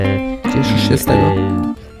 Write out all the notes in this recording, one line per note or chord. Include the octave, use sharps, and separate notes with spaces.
C4
A#3 B3 C#4 D4
D4 G#5 A5
A#3 D4